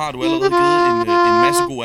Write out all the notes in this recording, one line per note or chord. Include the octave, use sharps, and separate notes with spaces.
E4
G4
F4
F4